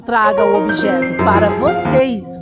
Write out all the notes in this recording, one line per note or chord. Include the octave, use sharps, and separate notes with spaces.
C#5
A#4
D#4
G6
C4
C7
F#2
F3
G#4
F5
D#2